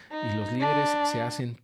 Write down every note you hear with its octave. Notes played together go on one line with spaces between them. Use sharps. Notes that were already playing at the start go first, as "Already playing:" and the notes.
D#4
D4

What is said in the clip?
y los líderes se hacen